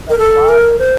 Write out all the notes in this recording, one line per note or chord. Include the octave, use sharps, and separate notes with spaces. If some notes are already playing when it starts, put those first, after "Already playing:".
A#4
A4
A#4
C5